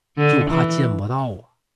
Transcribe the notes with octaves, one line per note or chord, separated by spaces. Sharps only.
D3
E3